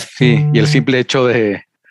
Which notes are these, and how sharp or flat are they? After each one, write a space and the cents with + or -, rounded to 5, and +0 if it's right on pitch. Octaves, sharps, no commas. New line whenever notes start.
D3 +25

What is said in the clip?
sí, y el simple hecho de